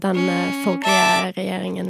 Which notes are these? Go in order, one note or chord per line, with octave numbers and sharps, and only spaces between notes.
C#4
E5 A5 D6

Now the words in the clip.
den eh, forrige regjeringen